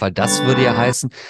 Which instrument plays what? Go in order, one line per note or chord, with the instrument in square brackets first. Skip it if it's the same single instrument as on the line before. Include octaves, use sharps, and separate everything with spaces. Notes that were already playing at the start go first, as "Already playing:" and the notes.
[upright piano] D3 G3 [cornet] B4 [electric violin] C#5 A6
[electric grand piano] C#2 A#2